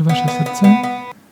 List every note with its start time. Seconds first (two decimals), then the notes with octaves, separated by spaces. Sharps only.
0.09 B3
0.28 B3
0.46 B3
0.64 B3
0.83 B3